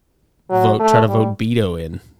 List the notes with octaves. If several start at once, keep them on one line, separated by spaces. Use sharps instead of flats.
F#3
A3
G3